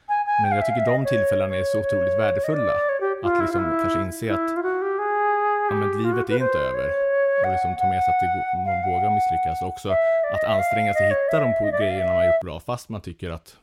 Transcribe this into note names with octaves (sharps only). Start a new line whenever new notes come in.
G#5
G#5
G5
F5
E5
F5
E5
D#5
C#5
C#5
C#5
D#5
D5
C#5
G4
F4
E4
F4
E4
E4
F4
F#4
G4
G#4
G4
F4
F#4
B4
C5
C#5
F#5
F#5
F5
F#5
E5
D5
D#5
E5
F5
D#5
C#5
E5
D#5
D5
E5
F5
E5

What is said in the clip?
Men jag tycker de tillfällena är så otroligt värdefulla, att liksom kanske inse att ja, men livet är inte över. Och liksom ta med sig att det, går- man vågar misslyckas. Och också att anstränga sig hitta de grejerna man gjort bra, fast man tycker att